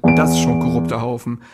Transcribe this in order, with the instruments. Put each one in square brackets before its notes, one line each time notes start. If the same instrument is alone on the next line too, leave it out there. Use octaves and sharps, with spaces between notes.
[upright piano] E2 D7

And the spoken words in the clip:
Und das ist schon korrupter Haufen.